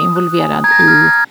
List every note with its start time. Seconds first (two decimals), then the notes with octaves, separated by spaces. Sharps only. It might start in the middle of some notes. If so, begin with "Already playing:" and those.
Already playing: D#6
0.16 F#6
0.40 G#5
0.64 A#5 G#6
0.72 A#6
0.79 G#6
0.88 F6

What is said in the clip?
är involverad i